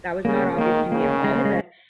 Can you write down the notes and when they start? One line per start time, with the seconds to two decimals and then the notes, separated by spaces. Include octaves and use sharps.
0.25 C#3 A#3
0.58 D#3 A#3
0.92 C#3 A#3
1.24 G#3
1.35 A#3
1.45 G#3